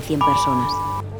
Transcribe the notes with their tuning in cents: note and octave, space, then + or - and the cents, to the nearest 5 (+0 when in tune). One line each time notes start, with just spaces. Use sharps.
G#5 +0 B5 +0 D6 +0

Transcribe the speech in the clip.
100 personas